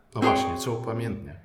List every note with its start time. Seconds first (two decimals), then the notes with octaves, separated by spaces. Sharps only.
0.22 C4 F#4 G#4 C5 C#5 G5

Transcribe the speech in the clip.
no właśnie, co upamiętnia?